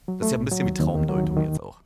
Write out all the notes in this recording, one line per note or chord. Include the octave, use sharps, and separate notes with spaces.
F#3
A3
A2
F#3
D#2
D#2
D#3
F#3
D#2
D#3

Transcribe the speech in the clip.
Das ist ja ein bisschen wie Traumdeutung jetzt auch.